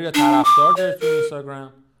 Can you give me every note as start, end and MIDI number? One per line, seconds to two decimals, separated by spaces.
0.14 0.44 62
0.44 0.76 86
0.76 0.93 73
1.01 1.25 70